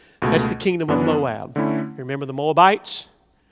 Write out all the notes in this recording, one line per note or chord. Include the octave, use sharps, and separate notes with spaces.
C#2 B2 A3
F#2 E3 B3 D4
D3 A3 C#4 E4